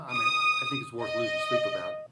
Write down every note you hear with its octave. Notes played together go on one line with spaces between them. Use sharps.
D#6
D#5